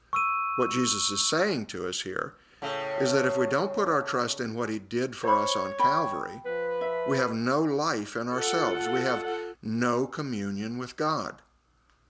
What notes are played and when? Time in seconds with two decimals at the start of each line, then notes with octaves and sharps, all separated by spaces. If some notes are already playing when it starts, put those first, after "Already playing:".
0.13 C#6 E6 D#7
2.62 A2 C#3
5.23 C5 C#5 B5
5.79 G5 B5
6.45 F3 B4
6.81 E5
8.32 F4 A4 F#5